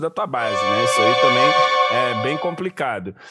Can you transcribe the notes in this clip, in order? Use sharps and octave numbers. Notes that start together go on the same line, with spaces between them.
C5 D5 F#5 C#6 D6